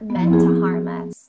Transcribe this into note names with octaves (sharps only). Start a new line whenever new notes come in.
B3
F3
E4
C4
G#4